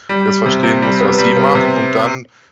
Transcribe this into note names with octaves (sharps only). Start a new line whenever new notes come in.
G3
G3
C3
C3
G3
B3
G3
B3
C3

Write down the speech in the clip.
das verstehen musst, was sie macht und dann